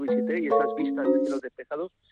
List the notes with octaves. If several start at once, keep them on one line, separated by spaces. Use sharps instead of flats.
A3 B4
A4 A#4 C#5 F5 C#6
C#4
C#4 D4 F#4 C5